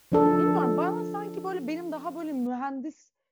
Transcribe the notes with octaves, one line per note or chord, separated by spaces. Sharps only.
F3 D4 A4